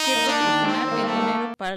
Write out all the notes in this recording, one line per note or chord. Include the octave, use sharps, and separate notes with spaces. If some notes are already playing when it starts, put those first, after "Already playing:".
Already playing: D#4
A#3
D4
D#3
D#3 C4
A#3
A3
A#3